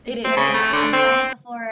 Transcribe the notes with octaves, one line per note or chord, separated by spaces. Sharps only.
C4
C#3
A3
D3
C4